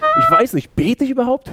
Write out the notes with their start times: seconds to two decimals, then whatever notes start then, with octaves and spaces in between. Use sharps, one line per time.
0.02 D#5
0.13 E5
0.31 E5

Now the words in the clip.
Ich weiß nicht, bete ich überhaupt?